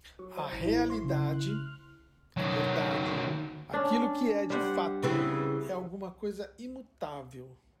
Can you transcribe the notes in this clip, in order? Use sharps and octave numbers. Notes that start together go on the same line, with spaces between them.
F#3
C5
A1
E4
C6
C#3
F#6
F6
D#3 F#3
C#4 D4
G3 C5 F#5
C#3 E3 C4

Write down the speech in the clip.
a realidade, a verdade, aquilo que é de fato, é alguma coisa imutável.